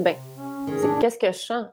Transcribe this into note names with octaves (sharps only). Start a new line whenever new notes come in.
C3
C#4
D#3 G#4
D4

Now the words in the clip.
Ben, qu'est-ce que je sens?